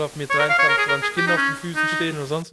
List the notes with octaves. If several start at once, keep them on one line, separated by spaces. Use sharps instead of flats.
C#5
A#4
F5
C#5
A#4
G#4
A#4
G#4
G4
D#4
C#4
D#4